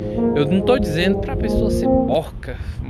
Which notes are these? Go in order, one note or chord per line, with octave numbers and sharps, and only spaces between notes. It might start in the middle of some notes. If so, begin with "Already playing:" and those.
Already playing: G#2 F3
A#3
G#3
G3
A#2 F3 G#3
C4